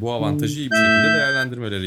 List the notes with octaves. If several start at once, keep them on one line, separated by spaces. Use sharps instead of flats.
D3
A2 E5 G6